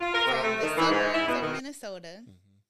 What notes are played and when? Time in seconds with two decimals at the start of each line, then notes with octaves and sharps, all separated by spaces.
0.01 F4
0.14 A#4
0.27 C3
0.43 A3
0.63 D#3
0.77 E3
0.89 G#2
1.13 E4
1.27 B2
1.41 D#3